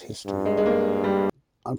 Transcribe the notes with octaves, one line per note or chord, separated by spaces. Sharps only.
G2
G#3
G#3
A#3
G3